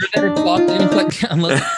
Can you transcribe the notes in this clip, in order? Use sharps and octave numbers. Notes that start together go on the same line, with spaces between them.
D4
D#4
F4
D#4
D4
D#4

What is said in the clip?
that it's locked in. It's like unless